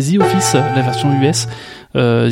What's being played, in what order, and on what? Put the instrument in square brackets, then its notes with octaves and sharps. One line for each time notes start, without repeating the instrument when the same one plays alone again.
[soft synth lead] A#2 [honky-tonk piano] F#4 A4 [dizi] G5